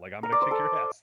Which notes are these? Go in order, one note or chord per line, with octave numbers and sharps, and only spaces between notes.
A#4
D5
C5
A4